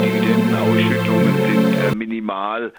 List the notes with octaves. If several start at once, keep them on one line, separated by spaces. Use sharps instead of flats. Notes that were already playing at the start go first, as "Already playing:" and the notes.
Already playing: A#2 F#3 A3 A4 C5
A4 C5
A2 F3 A3
C#3 F#3 A3 A4 C5
A4 C5